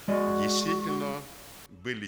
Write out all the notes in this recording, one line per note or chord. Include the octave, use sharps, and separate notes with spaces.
G#3 F#4 D5 D#5